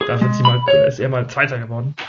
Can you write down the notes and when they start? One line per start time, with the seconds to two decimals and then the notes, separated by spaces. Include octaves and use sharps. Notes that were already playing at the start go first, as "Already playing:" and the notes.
0.01 G#4
0.21 G#3
0.45 B5
0.68 C#5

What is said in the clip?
Da sind sie mal, oder ist er mal Zweiter geworden.